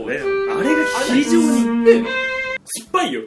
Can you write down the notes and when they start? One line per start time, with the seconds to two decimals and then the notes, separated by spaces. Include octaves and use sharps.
0.21 G4
0.64 B4
1.23 A#3
2.04 C5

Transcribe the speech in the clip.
そうですね。あれが非常に酸っぱいの？酸っぱいよ。